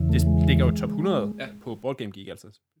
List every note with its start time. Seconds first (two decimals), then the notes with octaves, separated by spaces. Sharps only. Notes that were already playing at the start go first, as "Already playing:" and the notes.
Already playing: E2 C#3 E3
0.09 A3
0.26 G#3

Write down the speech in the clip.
det ligger jo top 100 Ja. på Board Game Geek, altså